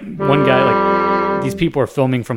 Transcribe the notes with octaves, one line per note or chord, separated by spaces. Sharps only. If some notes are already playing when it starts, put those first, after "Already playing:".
F2 G3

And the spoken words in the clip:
one guy like these people are filming from